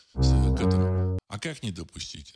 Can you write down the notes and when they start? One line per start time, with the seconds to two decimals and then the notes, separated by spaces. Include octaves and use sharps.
0.18 C2
0.57 F#2